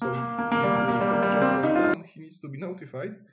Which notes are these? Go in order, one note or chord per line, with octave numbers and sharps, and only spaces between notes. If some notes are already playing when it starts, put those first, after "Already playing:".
A#3
A#3
A#3
G3
A#3
A#3
G3
A#3
G3
A#3
C4
D#4
F4